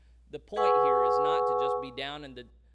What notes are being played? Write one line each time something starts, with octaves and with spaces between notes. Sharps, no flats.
G#4 B4 F#5 G#5 C#6 E6